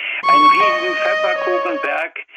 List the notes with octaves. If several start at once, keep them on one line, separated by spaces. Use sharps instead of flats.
C#6
D#5
C#5